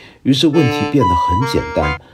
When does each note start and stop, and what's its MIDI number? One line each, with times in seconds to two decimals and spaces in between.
0.53 0.89 50
0.53 0.89 69
1.01 1.39 83
1.42 1.50 58
1.54 1.78 58
1.81 1.93 59
1.81 1.93 77
1.81 1.93 84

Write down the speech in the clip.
于是问题变得很简单：